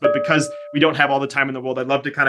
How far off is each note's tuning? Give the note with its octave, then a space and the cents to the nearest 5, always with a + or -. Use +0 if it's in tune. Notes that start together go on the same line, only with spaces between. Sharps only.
D5 +0 D#6 +35